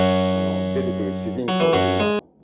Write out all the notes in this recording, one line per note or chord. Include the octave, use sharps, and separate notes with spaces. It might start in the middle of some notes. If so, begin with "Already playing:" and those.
Already playing: F#2 F#3
F#3
E3
F#2 F#3
G#3